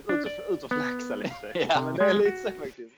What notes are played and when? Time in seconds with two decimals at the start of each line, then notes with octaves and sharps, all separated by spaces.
0.09 D4
0.26 D5
0.71 B3
1.31 F5
1.75 C3
2.01 G#3
2.26 F#4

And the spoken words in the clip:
Ut och, ut och flaxa lite. Ja. ja. Men det är lite så faktiskt.